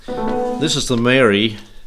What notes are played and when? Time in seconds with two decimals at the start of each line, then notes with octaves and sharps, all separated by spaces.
0.08 B3
0.17 A3
0.28 B3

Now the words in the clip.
this is the Mary